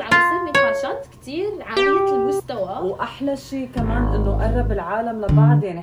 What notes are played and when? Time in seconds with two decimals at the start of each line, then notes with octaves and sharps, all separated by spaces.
0.11 F4
0.55 C#5
1.77 G4
3.77 G#1
5.29 D3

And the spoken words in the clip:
عم يصير نقاشات كتير عالية المستوى وأحلى شيء كمان إنه قرب العالم لبعض يعني